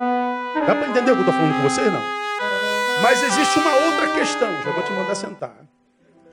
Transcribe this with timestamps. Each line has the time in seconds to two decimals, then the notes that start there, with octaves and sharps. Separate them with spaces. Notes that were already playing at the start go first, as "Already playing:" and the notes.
Already playing: B3 B4
0.55 D#4
0.60 D4 G#4
0.87 G#3
0.96 B3
1.04 C4 G4
1.50 G#4
2.40 G#3 B4
2.50 G3
2.60 G#3
2.85 B3
3.30 C4 G4
3.75 D4
3.89 D4
3.98 D#4
4.13 D#4
4.19 D4 G#4
4.65 F3 B4
4.76 C3
4.80 D3
4.95 F3
5.10 G3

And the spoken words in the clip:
Dá para entender o que eu estou falando com vocês? Não. Mas existe uma outra questão, já vou te mandar sentar.